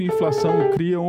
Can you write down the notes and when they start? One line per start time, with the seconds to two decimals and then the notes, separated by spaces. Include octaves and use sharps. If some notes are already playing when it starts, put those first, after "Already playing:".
0.09 A4
0.26 G#4
0.38 A4
0.49 G#4
0.60 G4